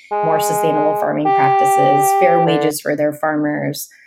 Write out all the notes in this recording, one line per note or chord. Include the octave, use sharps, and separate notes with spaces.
G#3
G4
D3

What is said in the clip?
more sustainable farming practices, fair wages for their farmers,